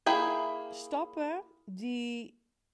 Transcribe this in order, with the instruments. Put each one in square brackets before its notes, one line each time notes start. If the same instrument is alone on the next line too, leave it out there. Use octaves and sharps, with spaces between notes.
[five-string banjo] A#3 E4 G#4 G5